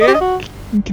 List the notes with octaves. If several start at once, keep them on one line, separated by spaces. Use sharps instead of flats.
D#5
G4
D#5
F#4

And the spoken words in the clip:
é que